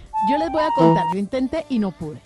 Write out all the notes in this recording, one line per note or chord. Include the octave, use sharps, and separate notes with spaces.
A5
G#5
G5
B5
A#5
E3